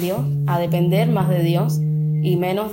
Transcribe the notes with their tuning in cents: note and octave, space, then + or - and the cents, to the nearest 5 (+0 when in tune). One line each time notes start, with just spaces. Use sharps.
D3 -45
E3 -40
D#3 -35